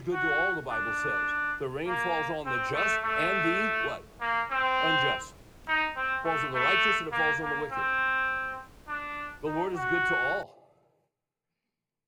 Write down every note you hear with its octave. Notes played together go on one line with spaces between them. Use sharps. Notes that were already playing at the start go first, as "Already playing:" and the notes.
F#4
D4
A#3
C4
A3
A3
A#3
C4
D#4
C4
A3
A3
A#3
A#3
C4
D4
D#4
F#4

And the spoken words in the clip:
good to all, the Bible says. The rain falls on the just and the what? Unjust. Falls on the righteous and it falls on the wicked. The Lord is good to all.